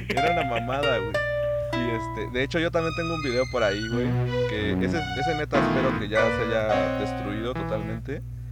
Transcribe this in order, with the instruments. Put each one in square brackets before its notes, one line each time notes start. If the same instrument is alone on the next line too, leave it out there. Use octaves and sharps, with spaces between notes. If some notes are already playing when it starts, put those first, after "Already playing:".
[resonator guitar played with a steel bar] F5
A#4
D5
E4
[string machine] D#6
C7
F#6
B2
B4
F#2
F#5
[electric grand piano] D#3 E3 A3 B3 E4 F4
A#3 B4 D5 D6 F#6 B6
C4 C#5 D#5 F#5
E3